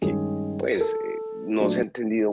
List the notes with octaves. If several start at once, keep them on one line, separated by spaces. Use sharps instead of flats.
G2 D#3 G#3 C#4 G#4
A#4
A4
A#2 F#3 A3 D4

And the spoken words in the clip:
que pues eh, no se ha entendido